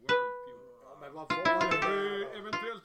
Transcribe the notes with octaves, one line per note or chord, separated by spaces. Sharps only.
B4
F4
E4
F4
A4
G4
F4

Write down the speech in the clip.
World Funeral? Ja, men vad var En det röd, där då? eventuellt